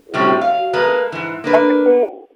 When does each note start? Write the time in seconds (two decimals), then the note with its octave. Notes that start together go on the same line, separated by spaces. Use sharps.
0.14 A2 C3 G3 C4 C#4 G4
0.41 F5
0.73 G#3 A#3 B4 A5 A#5
1.12 G#2 E3
1.44 A#3 D4 B4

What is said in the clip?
e, tabii bu